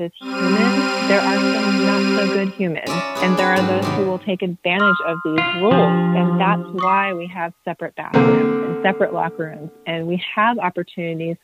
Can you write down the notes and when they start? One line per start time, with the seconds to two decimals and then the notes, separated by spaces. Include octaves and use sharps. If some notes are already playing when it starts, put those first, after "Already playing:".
0.20 G3 C4 F6 D#7
2.86 C#4 F4 D5 E5 A#5
3.15 D4 F4 G#4 B4
3.37 C4 B4
3.56 G#2 F#3
3.82 C3 D#3 B3
4.79 C6 D#6 F6
5.38 F4
5.71 F3 D4 G4
6.78 C#6 D#6 C7
8.14 D3 A#3 C4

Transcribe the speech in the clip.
as humans, there are some not so good humans and there are those who will take advantage of these rules. And that's why we have separate bathrooms and separate locker rooms and we have opportunities